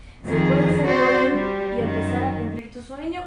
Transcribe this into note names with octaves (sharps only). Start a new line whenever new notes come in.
F2 D#3 G#4
C4 F#4 C5 D5
G3
F#2 D#3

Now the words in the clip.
¿se puede ser godín y empezar a cumplir tu sueño?